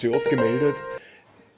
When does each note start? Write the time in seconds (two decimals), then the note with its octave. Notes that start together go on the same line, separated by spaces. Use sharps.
0.13 A#4
0.26 A#4
0.38 C5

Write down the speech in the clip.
sich oft gemeldet.